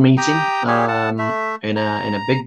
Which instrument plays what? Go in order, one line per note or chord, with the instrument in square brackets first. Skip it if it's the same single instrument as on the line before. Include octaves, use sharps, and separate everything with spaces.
[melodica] G4 G5 A#5 D#6
G4 G#4 C#5
F#5 A5
A3 E5
A#5